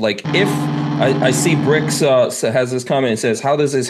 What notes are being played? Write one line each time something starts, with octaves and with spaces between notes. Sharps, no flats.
E2 D3